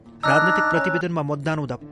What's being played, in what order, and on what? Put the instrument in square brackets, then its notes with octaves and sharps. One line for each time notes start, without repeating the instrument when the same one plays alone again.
[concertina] D4 D#4 A#5 [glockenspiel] E6 F#6
[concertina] C#4 [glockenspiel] A#5